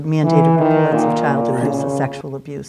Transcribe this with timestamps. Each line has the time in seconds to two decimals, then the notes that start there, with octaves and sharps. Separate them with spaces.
0.24 E3
0.59 D#3
0.93 A#2
1.28 A#2
1.63 C#3